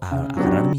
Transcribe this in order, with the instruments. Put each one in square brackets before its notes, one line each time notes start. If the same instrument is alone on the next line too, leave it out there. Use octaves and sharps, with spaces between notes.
[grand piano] C#3
F#3 B3 D4 G4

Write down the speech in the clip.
a agarrar mi